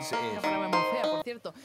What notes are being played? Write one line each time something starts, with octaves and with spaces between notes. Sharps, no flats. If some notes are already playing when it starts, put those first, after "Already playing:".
Already playing: D#3
A#3
D#3
D#4 C5
D#4